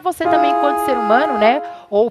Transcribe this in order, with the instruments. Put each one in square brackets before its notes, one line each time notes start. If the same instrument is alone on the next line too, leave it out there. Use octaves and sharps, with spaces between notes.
[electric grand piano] E4 F4 F5 [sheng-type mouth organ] G#4